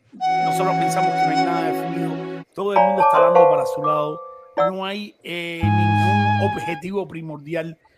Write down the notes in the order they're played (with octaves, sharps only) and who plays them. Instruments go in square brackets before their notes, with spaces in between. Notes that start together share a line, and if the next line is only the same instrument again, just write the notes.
[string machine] E3 C#4 F#4 [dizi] F#5
[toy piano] C#5 D5 F5 G#5 A#5 B5
C#5 A5 D6
A4 C5 D5 E5 C6 D#6
B4 C5 F5 F#5 A5 C#6
D6
E4 D5 F#5 E6
[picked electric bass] G#2 [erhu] G#5